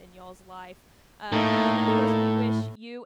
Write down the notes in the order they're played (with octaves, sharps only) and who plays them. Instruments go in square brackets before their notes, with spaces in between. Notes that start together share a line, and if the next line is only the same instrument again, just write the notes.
[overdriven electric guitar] A2 [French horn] A3 [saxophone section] A#3 D#4
[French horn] A4